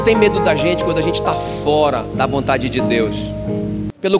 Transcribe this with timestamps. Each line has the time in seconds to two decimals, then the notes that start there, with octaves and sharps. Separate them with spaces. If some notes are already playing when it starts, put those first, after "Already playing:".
Already playing: A#1 G#2 D#3 G#3 G#4 A#4 C5
0.15 A#1 G#2 D#3 G#3 A#4
0.37 G#4
0.59 D#4
0.81 A#1 G#2 D#3 G#3 C5
1.03 G#4
1.25 F4
1.47 A#1 G#2 D#3 G#3
2.13 A#1 G#2 D#3 G#3
2.79 A#1 G#2 D#3 G#3 D#4
3.45 A#1 G#2 D#3 G#3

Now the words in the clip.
tem medo da gente quando a gente está fora da vontade de Deus. Pelo